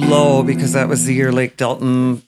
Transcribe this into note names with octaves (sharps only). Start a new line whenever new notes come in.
E3 B3 F4 C5 F#5